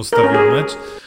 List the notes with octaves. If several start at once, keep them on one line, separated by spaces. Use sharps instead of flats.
A#4
C#4
G#4